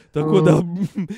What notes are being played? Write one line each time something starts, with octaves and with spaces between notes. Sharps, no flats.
D#3